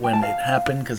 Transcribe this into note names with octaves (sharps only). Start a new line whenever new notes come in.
G5
A5
F5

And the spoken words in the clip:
when it happened because